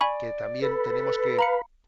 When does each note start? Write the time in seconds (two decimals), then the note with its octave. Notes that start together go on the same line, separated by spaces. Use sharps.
0.01 D5 G#5 B5 C#6
0.62 A4 B4
1.39 F5 A#5 B5 C#7